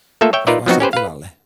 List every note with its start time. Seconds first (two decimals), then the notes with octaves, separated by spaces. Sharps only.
0.21 A3 A#3 F4 A4 E5
0.33 C#5 E5 G5
0.47 D#4 F4 A#4 B4 D5 E5
0.66 F3 F#3 B3 C4 D#4 F#4
0.80 C#4 G4 B4 C5
0.93 B4 F5